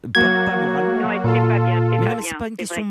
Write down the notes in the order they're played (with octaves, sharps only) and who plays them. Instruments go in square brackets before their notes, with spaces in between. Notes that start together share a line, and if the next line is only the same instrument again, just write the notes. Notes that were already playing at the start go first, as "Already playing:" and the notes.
[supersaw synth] F#3 A#3 F#4 [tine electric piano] G#6
[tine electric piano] A#2 [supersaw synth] F4 A4